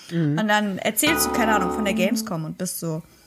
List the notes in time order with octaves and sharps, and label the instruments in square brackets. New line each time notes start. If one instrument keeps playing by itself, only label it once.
[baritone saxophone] D2 [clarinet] C4 [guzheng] B4 [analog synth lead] D#6
[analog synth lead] A3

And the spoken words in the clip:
Mhm. Und dann erzählst du, keine Ahnung, von der Gamescom und bist so,